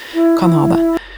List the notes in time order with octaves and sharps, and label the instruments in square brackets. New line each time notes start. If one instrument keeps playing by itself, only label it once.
[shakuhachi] E4
E4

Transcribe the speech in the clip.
Kan ha det.